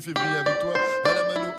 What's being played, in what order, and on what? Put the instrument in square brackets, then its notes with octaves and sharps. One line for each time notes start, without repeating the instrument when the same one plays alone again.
[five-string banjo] G4
D5
C5
D5
E4